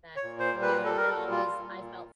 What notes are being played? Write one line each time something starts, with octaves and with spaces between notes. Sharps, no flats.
C#5
A#2
C5
G3
B4
G3 A4
A#4
A4
A#2
F4
A#2
A#2